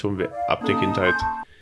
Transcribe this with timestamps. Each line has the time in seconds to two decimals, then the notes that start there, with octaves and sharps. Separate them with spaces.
0.12 E4
0.31 D5 F5
0.61 A#3 C#4 D#4 A4 A5 D#6
1.02 G#5 C6 G6
1.20 A5 C#6